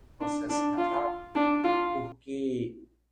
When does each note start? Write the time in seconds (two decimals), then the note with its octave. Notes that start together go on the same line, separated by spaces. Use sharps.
0.21 D4
0.49 D4
0.77 F4
1.35 D4
1.64 F4